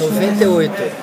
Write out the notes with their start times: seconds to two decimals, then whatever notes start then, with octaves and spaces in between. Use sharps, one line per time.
0.09 G#3
0.24 G#3
0.38 G#3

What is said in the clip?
98.